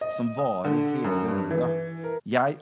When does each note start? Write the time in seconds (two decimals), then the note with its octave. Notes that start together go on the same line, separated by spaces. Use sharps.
0.01 D#5
0.38 D#6
0.64 D3
1.04 F#2
1.28 G2
1.51 E3
2.04 A#4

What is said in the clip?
som varer hele livet. Jeg